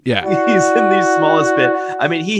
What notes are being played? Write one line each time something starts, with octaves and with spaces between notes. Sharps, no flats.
E4 F#4 D5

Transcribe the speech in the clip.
Yeah. he's in the smallest bit. I mean, he